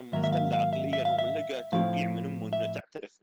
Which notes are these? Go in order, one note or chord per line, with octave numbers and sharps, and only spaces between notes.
G#2 D#3 F#3 A#3 E5
E5
F5
F5
E5
E5
F5
E5
A2 F3 A3 C4 E4 F5
E5